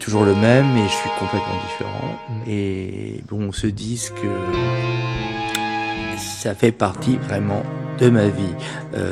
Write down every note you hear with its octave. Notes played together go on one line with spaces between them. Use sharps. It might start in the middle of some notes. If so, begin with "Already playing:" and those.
G#3 A#4
G#2
F4 C5
B2 C4 E4 A4
A3 G#5
G1 D4
C3 D#3